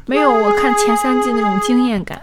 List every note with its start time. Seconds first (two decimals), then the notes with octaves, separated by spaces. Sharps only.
0.14 G#4
1.32 G#4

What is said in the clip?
没有我看前三季那种惊艳感。